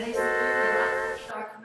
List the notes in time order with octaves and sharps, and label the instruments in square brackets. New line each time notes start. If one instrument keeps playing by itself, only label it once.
[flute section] F#4 A4 C5 D#5